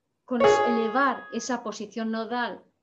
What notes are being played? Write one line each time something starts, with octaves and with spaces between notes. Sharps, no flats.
G#4 C#5